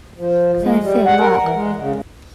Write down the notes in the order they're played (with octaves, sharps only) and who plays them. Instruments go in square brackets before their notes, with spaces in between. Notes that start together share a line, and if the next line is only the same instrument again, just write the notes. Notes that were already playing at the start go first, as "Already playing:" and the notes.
[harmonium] F3
G#3
G3
F#5
A#4
E3
G#3
C#3